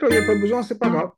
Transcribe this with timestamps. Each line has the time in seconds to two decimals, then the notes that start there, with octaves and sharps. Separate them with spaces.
0.10 F#2 D#4 A6 C7
0.84 F3 A#3